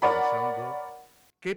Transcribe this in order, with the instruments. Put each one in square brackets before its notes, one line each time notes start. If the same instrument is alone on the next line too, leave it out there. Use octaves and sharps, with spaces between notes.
[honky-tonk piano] A#4 C#5 D5 F#5 B5